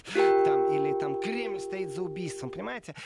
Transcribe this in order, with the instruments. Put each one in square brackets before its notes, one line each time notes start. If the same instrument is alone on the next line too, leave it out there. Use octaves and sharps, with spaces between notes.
[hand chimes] F4 G4 A#4 G5